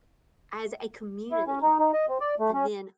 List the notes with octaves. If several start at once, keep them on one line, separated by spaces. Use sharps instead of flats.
E4
C#4
D#4
D#4
D#5
C4
D5
A3
C#4